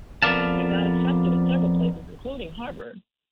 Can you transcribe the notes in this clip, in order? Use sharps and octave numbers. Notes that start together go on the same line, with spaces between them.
F2 B3 A#4 D5 F5 A5